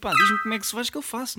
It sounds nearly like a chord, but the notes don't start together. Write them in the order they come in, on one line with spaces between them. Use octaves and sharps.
E6 D#6 B6 G6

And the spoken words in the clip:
Pá, diz-me como é que se faz que eu faço.